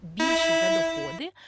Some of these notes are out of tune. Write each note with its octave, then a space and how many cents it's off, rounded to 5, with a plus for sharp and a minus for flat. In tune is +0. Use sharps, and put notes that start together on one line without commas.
E4 -5